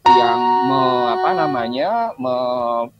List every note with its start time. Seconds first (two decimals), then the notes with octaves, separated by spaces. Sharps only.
0.06 F#4 A#5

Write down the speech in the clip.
yang me, apa namanya me,